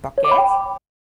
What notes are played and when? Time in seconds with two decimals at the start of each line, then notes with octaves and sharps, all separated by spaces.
0.18 C#5
0.25 D6
0.31 B5
0.38 G5